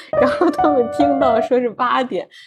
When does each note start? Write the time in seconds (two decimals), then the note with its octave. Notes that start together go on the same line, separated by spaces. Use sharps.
0.13 D#5
0.17 D5
0.58 F#5
1.00 F5
1.21 E5